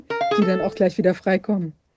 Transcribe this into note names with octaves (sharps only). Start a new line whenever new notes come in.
A#4
F5
G#4
A4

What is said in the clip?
Die dann auch gleich wieder freikommen.